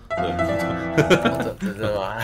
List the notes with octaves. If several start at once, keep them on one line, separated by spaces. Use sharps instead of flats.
E5
F2 F5
F5
E3 E5
D5
F2
E3
E2
C3 E3